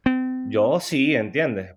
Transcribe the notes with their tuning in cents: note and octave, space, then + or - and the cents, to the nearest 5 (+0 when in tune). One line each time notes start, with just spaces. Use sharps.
C4 -35